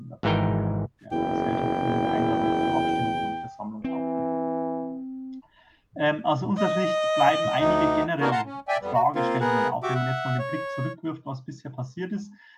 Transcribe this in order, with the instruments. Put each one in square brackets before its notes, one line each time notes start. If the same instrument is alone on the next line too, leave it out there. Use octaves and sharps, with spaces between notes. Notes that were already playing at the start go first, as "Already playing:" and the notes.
[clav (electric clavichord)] G#1 G#2 E3 D#4 A#4 G5
[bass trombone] F#1 [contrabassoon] E2 [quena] E4 [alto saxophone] G5
[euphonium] E3 [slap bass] C4
[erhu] D#5
[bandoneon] D2 D#4
[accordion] A#3 B3 D4 D#4 F#4 A#4
F5 F#5 A5 A#5 C6
C#4
D5 E5 G5 G#5
F2 G3 B3
F#4
[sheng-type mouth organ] A#3 C4 F4
B3 G#4 A#4 F#5
F#4 G4 E5 D6
E5 F#5
C#5